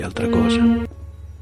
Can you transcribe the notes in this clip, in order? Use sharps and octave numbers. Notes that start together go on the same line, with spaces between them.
A#3